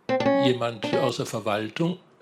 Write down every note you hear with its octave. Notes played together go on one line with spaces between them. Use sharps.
C4
D4
C#4
D4
C#4